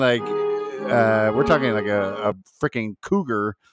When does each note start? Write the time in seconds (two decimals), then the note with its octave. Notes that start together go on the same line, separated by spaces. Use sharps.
0.18 D#3 G3 B3 G#4
0.76 D#3 G#3 C#4 G4
1.05 G#4
1.33 G3 A#3 C#4
1.91 D#3 A#3 C#4 G#4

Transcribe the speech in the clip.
Like uh we're talking like a, a freaking cougar